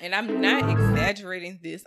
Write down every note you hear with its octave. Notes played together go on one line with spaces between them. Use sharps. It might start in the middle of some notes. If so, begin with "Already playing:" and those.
C4 D#4 A4 E5
A#4 A5 D#6 F6
A2 D3 D#3 A3
A1 G3 A4 E6 G#6
E3 A#3 A6